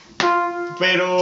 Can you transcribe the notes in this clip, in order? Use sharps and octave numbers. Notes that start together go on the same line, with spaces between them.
F4